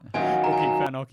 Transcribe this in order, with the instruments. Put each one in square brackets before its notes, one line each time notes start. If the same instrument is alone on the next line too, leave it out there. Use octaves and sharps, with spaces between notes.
[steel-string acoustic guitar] D#3 F#3 C#4 F4 [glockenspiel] G#5
[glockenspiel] A#5
G#5
A#5